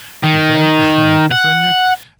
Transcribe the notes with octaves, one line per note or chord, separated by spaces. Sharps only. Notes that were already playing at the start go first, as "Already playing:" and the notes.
D#3
F#5